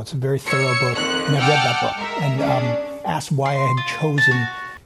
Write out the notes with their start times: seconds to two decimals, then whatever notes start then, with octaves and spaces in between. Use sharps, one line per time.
0.46 C#5 E6 C#7
0.95 F2 D#3 F#6
1.38 F#5 G5 A5 D6 E6 F6
1.95 G#3 A#4 E5
2.37 C#4 D4 G#4
3.46 C6
3.77 F4
4.18 A5
4.31 F#4